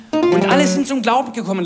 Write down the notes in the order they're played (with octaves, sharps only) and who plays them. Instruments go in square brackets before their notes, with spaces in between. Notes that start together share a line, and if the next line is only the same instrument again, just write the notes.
[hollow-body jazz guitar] D#4
F4
F3
G3
F#3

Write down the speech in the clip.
Und alle sind zum Glauben gekommen.